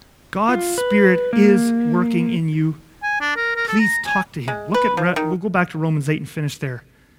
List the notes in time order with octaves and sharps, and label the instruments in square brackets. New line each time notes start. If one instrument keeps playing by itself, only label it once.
[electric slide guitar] F4
B4
A#3
[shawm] G#5
D4
A#4
A#4
A4
A#5
G#5
[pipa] G#3
B4
F3
D#3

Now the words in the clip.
God's Spirit is working in you. Please talk to Him. Look at, we'll go back to Romans 8 and finish there.